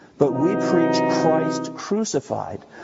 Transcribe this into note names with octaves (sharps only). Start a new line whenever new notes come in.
C3 E3 F#3 D#4